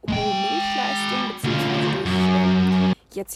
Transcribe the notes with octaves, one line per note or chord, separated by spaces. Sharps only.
G#3 G5
D2 F4
F#2